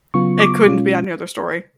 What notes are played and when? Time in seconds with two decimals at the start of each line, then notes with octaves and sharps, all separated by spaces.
0.14 C#3 F#3 B3 F4 C#6
0.40 D6
0.67 B2 G#3 C#4 F4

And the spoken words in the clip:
it couldn't be any other story